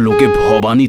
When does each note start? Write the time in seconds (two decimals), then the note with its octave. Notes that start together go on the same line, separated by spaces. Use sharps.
0.11 G#4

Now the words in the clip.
লোকে ভবানী